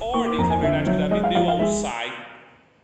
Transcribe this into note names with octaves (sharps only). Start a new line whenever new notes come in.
A#3 C#6
D6
F2 A#5
G#5
D3 E5
F#3 E5
G#3 D#5
F5
F3 F5
F5
G#3 E5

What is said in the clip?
ordens, na verdade, que Davi deu ao Usai,